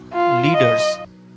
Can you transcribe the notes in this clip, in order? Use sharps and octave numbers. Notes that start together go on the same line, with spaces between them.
F4
D#5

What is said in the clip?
leaders